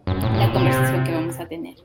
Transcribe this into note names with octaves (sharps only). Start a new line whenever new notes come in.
F#2
A2
A2
A#2
C3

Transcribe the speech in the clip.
la conversación que vamos a tener.